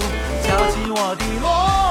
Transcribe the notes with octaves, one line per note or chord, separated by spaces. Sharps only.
E3 A3
D3
A4
G3
G#4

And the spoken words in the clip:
敲起我的锣，